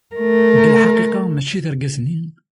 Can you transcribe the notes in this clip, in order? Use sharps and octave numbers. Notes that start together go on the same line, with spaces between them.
A3 A#4